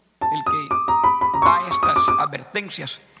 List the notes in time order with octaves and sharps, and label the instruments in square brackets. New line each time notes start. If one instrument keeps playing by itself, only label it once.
[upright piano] A5
D#6
D6
A#5
B5
B5
A#5
C#6
C6
C#6
D#6
D6
D6